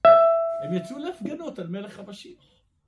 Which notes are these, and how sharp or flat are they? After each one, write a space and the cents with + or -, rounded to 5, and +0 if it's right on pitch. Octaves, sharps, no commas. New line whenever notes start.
E5 +10